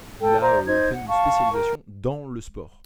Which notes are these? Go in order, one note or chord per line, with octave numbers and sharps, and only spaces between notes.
A4 G5
C5 D5 E5 A#5
D#4 C5 D#5 G#6
F#5
F5 A5 C#6
A#4 G5